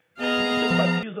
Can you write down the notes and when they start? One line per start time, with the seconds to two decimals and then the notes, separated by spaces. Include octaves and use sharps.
0.19 B3 G#4 D#5 F5 A#5
0.70 F3